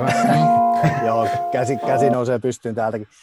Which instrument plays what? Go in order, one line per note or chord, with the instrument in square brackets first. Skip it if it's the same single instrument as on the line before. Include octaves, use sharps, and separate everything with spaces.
[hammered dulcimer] A#3
F4 G#4 B4
F4
A#2 D3 F3 A#3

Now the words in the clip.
Mä... Joo, käsi, käsi nousee pystyyn täältäkin.